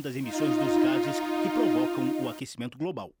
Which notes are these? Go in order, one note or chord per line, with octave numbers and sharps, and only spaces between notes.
D#4 F4